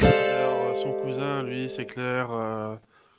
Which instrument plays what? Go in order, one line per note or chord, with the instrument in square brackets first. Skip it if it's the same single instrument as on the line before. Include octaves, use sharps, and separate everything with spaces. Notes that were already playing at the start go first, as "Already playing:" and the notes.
[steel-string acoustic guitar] G#3 G4 A4 C5 D5 F5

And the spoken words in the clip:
Alors, euh, son cousin, lui, c'est clair, euh,